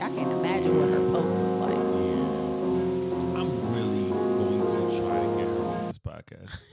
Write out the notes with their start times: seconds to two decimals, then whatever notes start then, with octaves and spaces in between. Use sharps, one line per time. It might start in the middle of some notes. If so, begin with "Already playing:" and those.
Already playing: C#3 F3 C4 D#4 F#4
0.16 C#3 F3 C4 D#4 F#4
0.65 G#2 D#3 F#3 C4
1.14 G#2 D#3 F#3 C4
1.64 D#2 D#3 G#3 C4 F#4
2.13 D#2 D#3 G#3 C4 F#4
2.62 F2 C3 F#3
3.12 F2 C3 F#3
3.61 A#2 G#3 C4 F#4
4.10 A#2 G#3 C4 F#4
4.59 G#2 F3 A#3 F4 G#4
5.09 G#2 F3 A#3 F4 G#4
5.58 A#2 F3 G#3